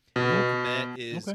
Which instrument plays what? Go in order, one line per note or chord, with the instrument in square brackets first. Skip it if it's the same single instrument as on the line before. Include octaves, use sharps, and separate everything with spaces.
[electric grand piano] B2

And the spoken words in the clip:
Mm-hmm. Cole Kmet is okay.